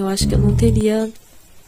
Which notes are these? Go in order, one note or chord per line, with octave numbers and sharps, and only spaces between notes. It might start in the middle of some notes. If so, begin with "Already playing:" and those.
C#2
C2
D#1